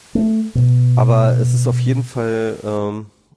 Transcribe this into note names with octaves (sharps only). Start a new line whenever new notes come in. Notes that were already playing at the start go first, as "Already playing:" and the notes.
A3
B2